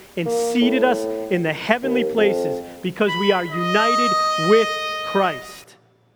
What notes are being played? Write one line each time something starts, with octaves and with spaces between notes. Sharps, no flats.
A#3
A2
D#2
F2
B5
D#5